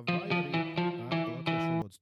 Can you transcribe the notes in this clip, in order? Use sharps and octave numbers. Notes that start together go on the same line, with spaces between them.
F3
F3
E3
F3
E3
E3